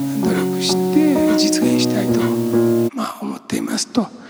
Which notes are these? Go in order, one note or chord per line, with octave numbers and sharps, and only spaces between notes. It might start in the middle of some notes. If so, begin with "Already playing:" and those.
Already playing: C#3
F#3
F#3
D#4
B2
A#2
A#2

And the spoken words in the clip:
努力して実現したいと、まあ、思っていますと